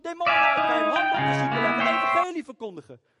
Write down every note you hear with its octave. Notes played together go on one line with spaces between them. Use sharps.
D5 E5 F5 G#5
D#4 E4
G5
C#3 G#3 F4
A#3 B3 E4
C5 C#5 E5 G5